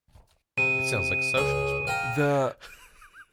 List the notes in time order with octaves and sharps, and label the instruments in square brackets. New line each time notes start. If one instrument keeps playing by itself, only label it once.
[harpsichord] C3 [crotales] D#7
[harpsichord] C#2 G#4 C#5
F5 G5 A#5